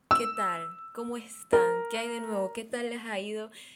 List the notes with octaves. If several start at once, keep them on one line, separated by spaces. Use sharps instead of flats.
E6
A#4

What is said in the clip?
¿Qué tal? ¿Cómo están? ¿Qué hay de nuevo? ¿Qué tal les ha ido